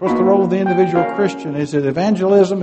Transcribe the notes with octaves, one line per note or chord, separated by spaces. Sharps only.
A#3 B3 D#4 F4 F#4 B5
G5
C#4 A#4 F5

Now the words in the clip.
What's the role of the individual Christian? Is it evangelism?